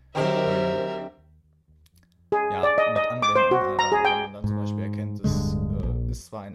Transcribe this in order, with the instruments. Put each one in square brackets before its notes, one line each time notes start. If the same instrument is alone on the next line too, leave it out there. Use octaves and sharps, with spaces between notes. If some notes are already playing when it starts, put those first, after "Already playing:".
[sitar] D3 C4 G4 [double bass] D#3 F#3 [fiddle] A#4 E5 [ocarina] C5
[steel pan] G#4
D5
D#5
D#5
D6
C5
F#4
A#5
G#4
G5
[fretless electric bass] G#2
D1 G2 D3 G#3
A#1